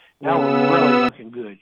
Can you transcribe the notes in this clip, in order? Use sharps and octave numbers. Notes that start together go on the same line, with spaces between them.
C#3 B3 E6